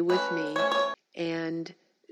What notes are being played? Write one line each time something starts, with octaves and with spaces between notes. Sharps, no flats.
F#3 A3 C#4 B4
E3 A3 C#4 C#5
C#5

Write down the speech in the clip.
with me, and